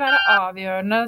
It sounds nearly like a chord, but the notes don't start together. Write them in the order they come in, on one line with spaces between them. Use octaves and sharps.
G6 F6 G5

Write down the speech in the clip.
være avgjørende,